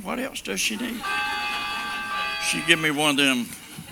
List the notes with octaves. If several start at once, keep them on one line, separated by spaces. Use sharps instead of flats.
G#4 D6 G6
G#4 E5 D6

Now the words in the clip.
What else does she need? She give me one of them